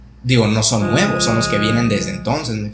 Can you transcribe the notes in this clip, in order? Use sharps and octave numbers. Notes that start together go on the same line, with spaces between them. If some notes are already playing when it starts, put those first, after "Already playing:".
C#2 F3 G#3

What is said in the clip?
digo, no son nuevos, son los que vienen desde entonces.